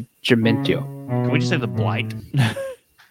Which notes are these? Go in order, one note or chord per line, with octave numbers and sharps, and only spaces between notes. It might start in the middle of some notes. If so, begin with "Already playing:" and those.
C#3
B2
A2